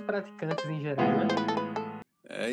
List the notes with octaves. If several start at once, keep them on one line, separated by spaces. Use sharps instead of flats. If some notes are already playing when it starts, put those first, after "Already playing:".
Already playing: G#3 D5
D5
C5
A2 E3 G#3 B3 F4
C5
B4
A4
B4
A4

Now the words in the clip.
praticantes em geral, né? É